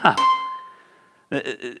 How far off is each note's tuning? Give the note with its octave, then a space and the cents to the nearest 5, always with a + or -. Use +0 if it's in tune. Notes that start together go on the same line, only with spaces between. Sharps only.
C6 -10